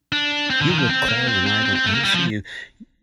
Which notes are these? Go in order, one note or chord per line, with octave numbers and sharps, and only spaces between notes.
D4
C4
D3
D#3
F3
C4
A#3
C4
C4
C4
C4
A3
A#3
G3
F3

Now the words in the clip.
You will call and I will answer you.